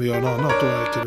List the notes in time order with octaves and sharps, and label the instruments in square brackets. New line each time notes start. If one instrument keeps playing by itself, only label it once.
[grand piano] G4
A#4
B4
[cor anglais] D4 [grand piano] A#4 C#5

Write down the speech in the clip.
vill göra något annat, då är det